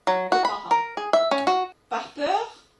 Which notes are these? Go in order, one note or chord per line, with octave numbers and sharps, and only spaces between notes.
F#3
F#4
B5
A#4
G#4
E5
C#4
F#4